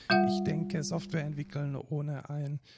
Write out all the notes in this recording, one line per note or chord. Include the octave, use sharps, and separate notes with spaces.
G3 F4 E5 F#5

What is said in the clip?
Ich denke, Software entwickeln ohne ein